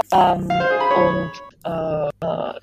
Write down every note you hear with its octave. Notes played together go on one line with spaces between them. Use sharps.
F5
C5
G#4
B5
C#5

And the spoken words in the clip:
Ähm, und äh,